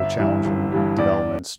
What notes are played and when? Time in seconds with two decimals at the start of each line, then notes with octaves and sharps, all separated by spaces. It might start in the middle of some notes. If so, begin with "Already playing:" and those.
Already playing: G1 E5
0.18 G2 E3 G3
0.45 G1
0.72 G2 E3 G3
0.98 E2 D5